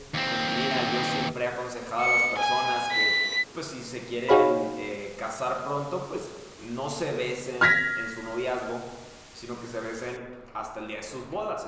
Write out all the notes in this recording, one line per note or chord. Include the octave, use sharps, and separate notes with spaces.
D#2 C4
C#7
G#5
B6
D#4 F#4 G#4 C#5 F5 B5
F6 G#6 A#6 B6